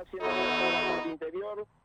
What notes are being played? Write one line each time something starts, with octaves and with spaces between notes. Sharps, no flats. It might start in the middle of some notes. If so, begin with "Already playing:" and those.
E2 D#4 E4 F#4 A4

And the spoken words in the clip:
haciendo ahora toda la parte interior.